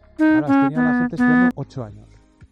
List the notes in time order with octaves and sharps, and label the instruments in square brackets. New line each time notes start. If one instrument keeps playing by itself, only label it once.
[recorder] D#4
C#4
B3
B3